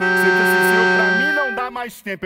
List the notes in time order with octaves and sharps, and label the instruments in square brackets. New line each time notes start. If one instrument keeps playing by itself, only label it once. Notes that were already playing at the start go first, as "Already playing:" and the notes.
[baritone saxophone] F#3 [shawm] G4